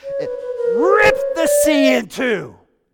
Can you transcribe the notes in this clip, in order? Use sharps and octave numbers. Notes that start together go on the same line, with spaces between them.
C#5
B4
B4
A#4
C5
C#5
C5
C#5
D5
D#5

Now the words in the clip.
eh, rip the sea in two.